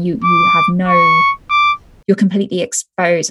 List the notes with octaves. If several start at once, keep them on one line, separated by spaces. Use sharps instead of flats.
D6
C#6
D6